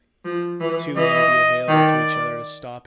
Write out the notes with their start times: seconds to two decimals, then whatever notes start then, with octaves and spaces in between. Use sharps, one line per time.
0.25 F3
0.61 E3
0.96 E3 D#5
1.68 D#3 D5